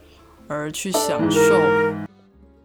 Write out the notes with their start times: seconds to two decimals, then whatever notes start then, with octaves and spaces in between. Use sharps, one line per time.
0.94 D4 A4 D5
1.19 G#2 E3
1.36 A#4